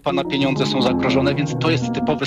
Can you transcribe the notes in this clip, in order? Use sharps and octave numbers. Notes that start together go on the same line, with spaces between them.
F3
D#4
D3
G#3
G#3
F2
C#3
F4
D#3
B2
B2
A#3
A#3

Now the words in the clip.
pana pieniądze są zagrożone, więc to jest typowy